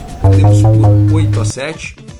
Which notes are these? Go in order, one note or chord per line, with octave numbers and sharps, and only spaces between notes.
G2
G#2
A2
G#2